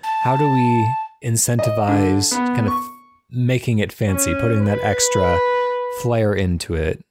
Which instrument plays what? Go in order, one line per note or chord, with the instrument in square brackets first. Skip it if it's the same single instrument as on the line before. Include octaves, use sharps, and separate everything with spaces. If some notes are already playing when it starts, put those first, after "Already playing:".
[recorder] A5
[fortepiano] D#5
D3
B3
C#6
[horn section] C#4
B4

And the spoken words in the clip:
how do we incentivize kind of making it fancy, putting that extra flair into it?